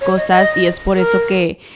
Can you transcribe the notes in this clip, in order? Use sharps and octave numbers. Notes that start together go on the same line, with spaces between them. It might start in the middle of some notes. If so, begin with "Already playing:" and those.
C#5
D#5
D#5
A#4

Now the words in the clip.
cosas y es por eso que